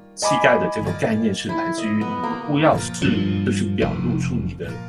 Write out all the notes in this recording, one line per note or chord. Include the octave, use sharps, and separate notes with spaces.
D#5 G#5 B5 D6
E4
D#5
B3
A#3
G2 F3
F1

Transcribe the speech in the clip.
气概的这个概念是来自于你不要是就是表露出你的